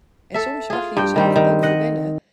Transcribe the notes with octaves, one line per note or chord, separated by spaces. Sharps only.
A4 E5
F4 G#4
G2 G5
D#3 G3 C4
D#3
D#5 F#5